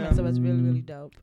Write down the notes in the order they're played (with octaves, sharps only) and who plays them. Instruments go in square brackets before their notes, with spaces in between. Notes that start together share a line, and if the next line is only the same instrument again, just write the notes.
[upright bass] B2